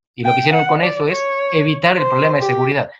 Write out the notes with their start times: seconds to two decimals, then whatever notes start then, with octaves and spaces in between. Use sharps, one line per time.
0.25 G5
0.53 F#5
0.82 D5
1.11 C#5
1.97 C5
2.41 G4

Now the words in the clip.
Y lo que hicieron con eso es evitar el problema de seguridad.